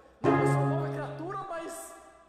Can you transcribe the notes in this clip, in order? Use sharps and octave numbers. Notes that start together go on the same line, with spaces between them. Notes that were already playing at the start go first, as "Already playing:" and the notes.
C#3 F4 G#4